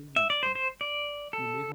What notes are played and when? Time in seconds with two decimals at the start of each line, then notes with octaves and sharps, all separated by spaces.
0.16 E5
0.30 D5
0.43 C5
0.55 C5
0.81 D5
1.33 A4